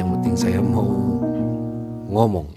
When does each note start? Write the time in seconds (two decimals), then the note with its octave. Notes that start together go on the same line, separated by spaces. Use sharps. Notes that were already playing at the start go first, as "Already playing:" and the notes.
Already playing: F#3 C#5
0.09 B2
0.26 A#3
0.41 A#3
0.58 B2
0.73 B2
0.90 B2
1.07 A#3
1.22 D#4
1.39 A#2